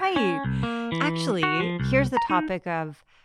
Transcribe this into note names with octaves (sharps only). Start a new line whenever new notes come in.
C#4
C2
A#3
E3
F#4
F3
C2
A#5
D#4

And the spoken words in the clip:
right. Actually, here's the topic of